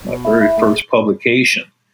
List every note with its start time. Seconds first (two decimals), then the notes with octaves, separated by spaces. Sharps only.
0.08 B2
0.25 E4
0.41 E4
0.58 A3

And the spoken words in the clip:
My very first publication